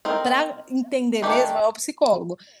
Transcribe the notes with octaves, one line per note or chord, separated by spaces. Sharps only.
C4 D#4 A#4
D#3 A3 D4 G4